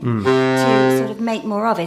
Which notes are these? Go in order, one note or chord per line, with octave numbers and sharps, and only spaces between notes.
C3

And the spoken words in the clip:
Mm. to sort of make more of it.